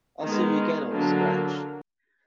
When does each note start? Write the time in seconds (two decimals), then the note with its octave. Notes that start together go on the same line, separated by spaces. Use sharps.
0.22 D#3 G#3 B3
0.93 D3 F#3 A#3